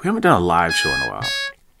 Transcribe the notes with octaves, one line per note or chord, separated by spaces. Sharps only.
G#5
C#5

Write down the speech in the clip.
We haven't done a live show in a while.